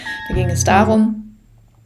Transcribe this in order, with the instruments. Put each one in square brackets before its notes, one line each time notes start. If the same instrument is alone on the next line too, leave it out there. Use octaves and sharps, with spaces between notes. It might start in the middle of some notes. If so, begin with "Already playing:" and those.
[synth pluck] A5 G#6 A#6
[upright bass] F#2 B2
[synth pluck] G#3 F4 F#4